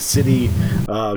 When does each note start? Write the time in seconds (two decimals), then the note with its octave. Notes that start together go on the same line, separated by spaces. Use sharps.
0.14 G#2 C3 F3 F#3
0.27 B2 G3
0.44 E2 A2
0.55 E3 G3
0.70 G#2 C3 E3 F3